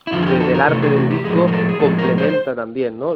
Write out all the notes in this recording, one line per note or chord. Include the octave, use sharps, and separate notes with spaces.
E4
F2 D3 F3 F4
G#4
G4
A4
A#4
C3 E3 A3 A4
G#4
F#4
G4
A2 F3 G#3 G#4
A#4
A4
G#4
A2 F3 G#3 A4
A#4
C5
C5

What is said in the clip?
de, del arte del disco complementa también ¿no?